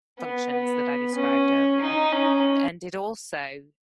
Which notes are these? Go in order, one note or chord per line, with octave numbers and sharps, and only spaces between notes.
B3
B3
C#4
D#4
C#4